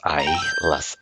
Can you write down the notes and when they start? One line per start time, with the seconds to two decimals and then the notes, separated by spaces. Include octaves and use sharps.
0.19 A#5
0.27 G5
0.35 E6
0.42 G6